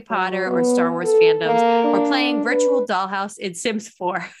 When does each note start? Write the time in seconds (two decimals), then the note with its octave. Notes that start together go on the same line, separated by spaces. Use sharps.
0.10 F#3
0.46 B3
1.03 A4
1.46 A#3
1.85 D4
2.46 B4